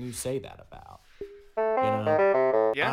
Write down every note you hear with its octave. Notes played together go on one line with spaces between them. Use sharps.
A3
C4
D#3
G3
C3
A2